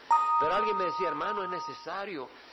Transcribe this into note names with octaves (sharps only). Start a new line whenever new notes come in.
A#5 D#6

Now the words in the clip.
pero alguien me decía, hermano, es necesario